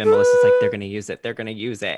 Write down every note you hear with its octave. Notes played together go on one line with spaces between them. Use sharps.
A4
B4